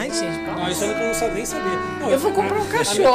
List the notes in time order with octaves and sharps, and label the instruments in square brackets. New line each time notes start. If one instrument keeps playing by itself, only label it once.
[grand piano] A3 [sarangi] E4
[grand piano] D#2
D#3
D#2
[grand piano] A3 [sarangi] E4
[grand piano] D#2
D#3
D#2
[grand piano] A3 [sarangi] F#4
[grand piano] G2
D#3
G2
[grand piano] A3 [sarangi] G4
[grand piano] G2
D#3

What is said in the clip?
Ai, gente, pelo Não, isso é que eu não sabia, nem sabia. Não, Eu vou comprar um a- cachorro.